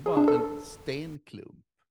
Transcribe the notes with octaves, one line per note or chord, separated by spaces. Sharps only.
G#4
D4
A4